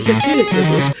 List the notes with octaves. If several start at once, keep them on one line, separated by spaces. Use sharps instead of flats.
A2
C#5 G#5
G#4
F#3 F#4
D#3
C#3